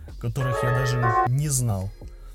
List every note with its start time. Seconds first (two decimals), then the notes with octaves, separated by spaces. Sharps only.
0.40 C#5
0.52 G#4 A4 D#5
0.67 A5
1.02 F4 F#4 C5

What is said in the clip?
которых я даже не знал.